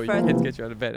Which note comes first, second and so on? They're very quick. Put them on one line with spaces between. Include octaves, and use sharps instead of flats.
A3 F3 A#3 E3 C3